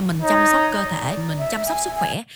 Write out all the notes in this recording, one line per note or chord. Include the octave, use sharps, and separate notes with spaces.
D#4 C#5
C#5
D5
D5
E5
G#5
G#5